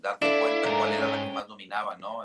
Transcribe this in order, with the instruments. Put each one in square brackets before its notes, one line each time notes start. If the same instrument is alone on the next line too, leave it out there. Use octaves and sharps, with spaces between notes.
[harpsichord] D4 [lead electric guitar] E4 [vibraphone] A4 E5 F5
[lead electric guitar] B1 G#2 [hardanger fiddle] A#4 A#5
[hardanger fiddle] C#4 G5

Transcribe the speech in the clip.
darte cuenta cuál era la que más dominaba, ¿no?